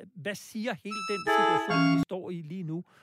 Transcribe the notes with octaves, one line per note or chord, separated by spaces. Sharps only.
E6
E4 G#4 A4 A6
E3 C#4 F5 C#6